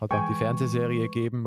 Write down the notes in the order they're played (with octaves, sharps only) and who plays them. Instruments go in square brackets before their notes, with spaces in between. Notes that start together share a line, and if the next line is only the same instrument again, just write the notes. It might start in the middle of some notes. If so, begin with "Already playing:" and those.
[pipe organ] E3 [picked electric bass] G#3 [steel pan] G5 G#5 [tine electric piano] C#6